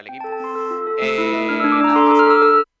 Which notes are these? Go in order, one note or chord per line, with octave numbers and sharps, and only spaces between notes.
C4 G5
A5
A4
A5
C4 C6
A4 E6
F4
A4
A3
E4
A3
D4 F6
E6
D4
D6
D4 A#5
A4 C6
D6
A4
F6
A4 E6
A4 E6